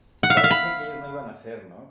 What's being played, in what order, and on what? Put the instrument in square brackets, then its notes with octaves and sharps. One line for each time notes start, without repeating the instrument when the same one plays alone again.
[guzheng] F#5
F5
E5
F5
B5